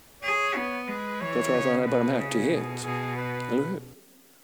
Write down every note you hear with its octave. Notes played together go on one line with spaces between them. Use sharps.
G#4 C#5
B3
G#3 B4
E3 C#5
C#3
B2 B4
C#3 G#4
B2
B2 G#4
B4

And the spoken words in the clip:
Därför att han är barmhärtighet. Eller hur?